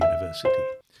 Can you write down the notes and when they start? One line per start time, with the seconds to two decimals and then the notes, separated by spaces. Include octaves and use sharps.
0.01 E5
0.45 C5